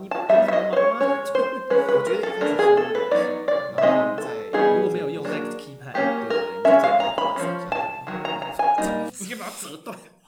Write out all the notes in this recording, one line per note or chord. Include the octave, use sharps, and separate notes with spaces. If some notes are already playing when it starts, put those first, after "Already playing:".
A5
G3 B3 D#4 E5
E5
D#5
C5
C#5
G#3 C#4 C#5
C5
G#3 C#4 B4
B4
A#4
A4
E3 A3 D4 A#4
G#4
A4
B4
F#3 B3 D#4 D5
D5
E5
G#3 C4 D#4 D#5
A4
E3 G3 B3 D#4 G#4
F#3 A#3 D4
F#3 A#3 C#4 G4
A#4
G#3 C#4 E5
F5
A#5
B5
F3 A3 C#4
A5
D#3 F#3
A#5
A#5
G#5
G3 A#3 D#4